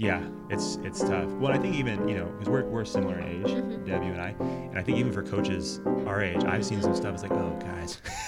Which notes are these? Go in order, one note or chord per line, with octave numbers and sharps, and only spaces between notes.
D3 F3 G#3
D3 F3 G#3
B2 G3 D4 G4 C5
B2 G3 D4 G4 C5
G#3 B3 D#4
G#3 B3 D#4
G3 C4 G4 B4
G3 C4 G4 B4
C3 F3 C4 G4
C3 F3 C4 G4
D#3 G3 C4
D#3 G3 C4
B2 G3 C4 D#4 G4
B2 G3 C4 D#4 G4
F3 G#3 C4 F4 B4
F3 G#3 C4 F4 B4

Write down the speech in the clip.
yeah it's it's tough well i think even you know because we're, we're similar in age Mm-hmm. deb you and i and i think even for coaches our age, I've Mm-hmm. seen some stuff. It's like, oh, guys,